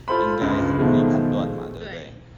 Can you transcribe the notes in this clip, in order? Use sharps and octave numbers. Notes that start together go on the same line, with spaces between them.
F4 A4 C5 B5
G1 C#2
B2 D#3 F3 G#3 A3